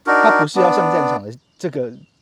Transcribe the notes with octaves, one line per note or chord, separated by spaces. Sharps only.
D4 D#4 F#4 A#4
B3 D4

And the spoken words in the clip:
它不是要上战场的这个